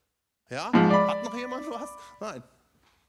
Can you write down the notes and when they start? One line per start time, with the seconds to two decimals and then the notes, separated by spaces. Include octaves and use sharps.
0.73 G#2 F3
0.90 D5 B5